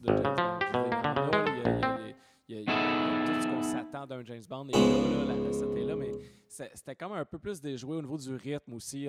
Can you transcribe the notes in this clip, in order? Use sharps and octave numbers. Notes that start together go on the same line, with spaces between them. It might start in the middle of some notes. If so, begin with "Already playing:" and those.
G#1
C#3
F3
G4
B2
A#3
D3
C#3
G#3
A4
A#1
C4
B3 D#4 E4 G#4 A4 E5
C#2 G#2 F3 G#3 B3